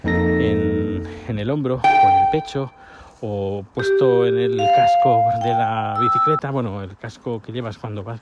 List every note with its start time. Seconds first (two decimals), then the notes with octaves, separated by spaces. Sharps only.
0.04 F2 A#3 D#4 A4 A#6
1.84 G5
3.80 G4
4.59 F5
5.41 G5
5.96 E6